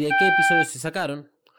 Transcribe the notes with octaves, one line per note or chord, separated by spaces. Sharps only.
G5